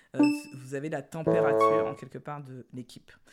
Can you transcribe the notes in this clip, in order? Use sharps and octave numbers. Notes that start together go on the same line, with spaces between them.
D4 E7
A2 E3
C#6